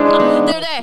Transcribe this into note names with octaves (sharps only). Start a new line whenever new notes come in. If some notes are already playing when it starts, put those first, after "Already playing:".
Already playing: G#3 D4 E4 G#4 C5
B3 D#4